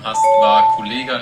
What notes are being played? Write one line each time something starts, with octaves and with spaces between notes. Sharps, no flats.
A5
C#5
A5
A5